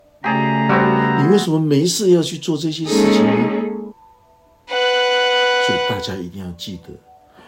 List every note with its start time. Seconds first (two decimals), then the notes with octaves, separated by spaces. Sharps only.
0.24 C#3 A3 G4 G#4 D5 A#5
0.69 G3 B3 C4 F#4
2.87 G#3 A#3 C#4 D#4 G#4 A4
4.70 B4 F#5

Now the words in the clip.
你为什么没事要去做这些事情呢？”所以大家一定要记得，